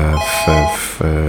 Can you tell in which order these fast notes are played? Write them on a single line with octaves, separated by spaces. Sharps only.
C6 G#5 E5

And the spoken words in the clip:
w, w